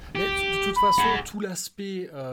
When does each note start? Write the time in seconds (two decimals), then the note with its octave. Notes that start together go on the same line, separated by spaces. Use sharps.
0.15 G4
0.76 B5
0.98 G#4 F#5